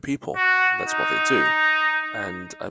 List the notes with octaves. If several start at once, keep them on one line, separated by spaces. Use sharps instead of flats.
F#4
D#4